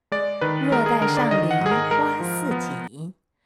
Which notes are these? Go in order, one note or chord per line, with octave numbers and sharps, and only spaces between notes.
G#3 D5
D#3 B4
G#3 A#4
G#4
D3 A#4
D5
D#3 D#5
F#5
G#2 G#4
A#4
G#3 A#4
F3
B3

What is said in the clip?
若待上林花似锦，